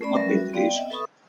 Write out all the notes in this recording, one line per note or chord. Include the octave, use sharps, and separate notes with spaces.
A3 C#4 D5 B5
F#3 G3 C#4 A#4 B4 E5
G3 F#4
B3 C4 D5 F5 G5
D#5 E5
A4 B4 E5 B5 C#6 D#6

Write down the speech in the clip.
com apetrechos